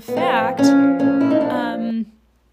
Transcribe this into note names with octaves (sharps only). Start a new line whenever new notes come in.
B3
F3 C4
A2
F3 C#4
F3
A2 C#4
A2 E4
D#4
F3 D4
F3